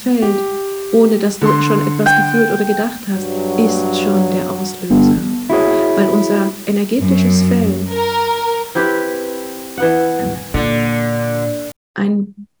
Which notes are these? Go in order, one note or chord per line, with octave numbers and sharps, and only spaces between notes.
G4
D3 C6
G5
G2 F#3
G1 A4
E4 F#4 G#4 C#5
F#2
A#4
C4 E4 G4 B4
E3 B3 F#5
A#2 D3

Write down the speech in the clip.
Feld, ohne dass du schon etwas gefühlt oder gedacht hast, ist schon der Auslöser. Weil unser energetisches Feld ein